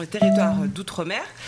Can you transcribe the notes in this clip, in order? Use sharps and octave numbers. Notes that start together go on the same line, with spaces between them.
G3 E5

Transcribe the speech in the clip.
les territoires d'outre-mer,